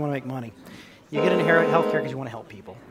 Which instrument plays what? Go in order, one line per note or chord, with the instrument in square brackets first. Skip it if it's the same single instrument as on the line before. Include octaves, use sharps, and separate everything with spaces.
[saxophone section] G#3 A3 B3 C4 D#4 A#4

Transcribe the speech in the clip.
want to make money. You get into healthcare because you want to help people.